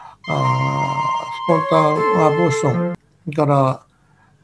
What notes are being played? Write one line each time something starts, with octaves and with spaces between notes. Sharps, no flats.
C6
A#5
C#5
A4
F3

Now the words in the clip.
あ spontaneous abortion から、